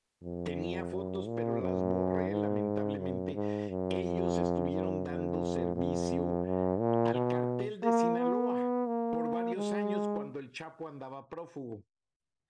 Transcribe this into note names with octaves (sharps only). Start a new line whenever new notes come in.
F2
F#2
A#2
F#2
G#2
F#2
G#2
F#2
F2
F#2
F2
F2
F#2
A#2
B2
A#3
B3
A#3
G#3